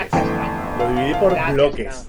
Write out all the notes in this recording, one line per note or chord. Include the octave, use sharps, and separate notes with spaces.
G1 F2 E3 A3 G5
F5
F5
F5
F5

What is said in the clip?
gracias, Frank. Lo dividí por Gracias, bloques.